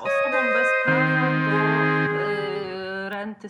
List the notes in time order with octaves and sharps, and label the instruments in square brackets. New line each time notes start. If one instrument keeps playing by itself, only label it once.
[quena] C#5 [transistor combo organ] D#5
[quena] C5
[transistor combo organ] D#3 C4
[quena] G#4